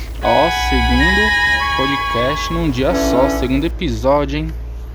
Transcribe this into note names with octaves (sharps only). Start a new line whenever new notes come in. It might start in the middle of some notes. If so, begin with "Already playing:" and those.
F#5 G#5 B5
A#6
C#6
D3 E3 C#4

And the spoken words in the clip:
Ó, segundo podcast num dia só, segundo episódio, hein?